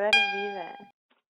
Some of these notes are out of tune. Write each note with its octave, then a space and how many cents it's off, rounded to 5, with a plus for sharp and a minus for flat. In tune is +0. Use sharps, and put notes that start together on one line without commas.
G5 +45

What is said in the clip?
dar vida?